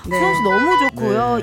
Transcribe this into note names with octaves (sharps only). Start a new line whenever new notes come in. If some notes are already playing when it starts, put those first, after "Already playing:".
B5
B4
B5